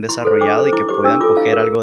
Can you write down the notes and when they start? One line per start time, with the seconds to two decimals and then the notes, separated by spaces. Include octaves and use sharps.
0.09 E4 C6
0.25 A4 C5
0.41 D4 D6
0.57 A4 C5
0.73 E4 D6
0.88 G4 C5 D6
1.04 D4 E6
1.21 F4 D6
1.24 A4
1.36 E4 F5
1.53 A#4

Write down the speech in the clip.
desarrollado y que puedan coger algo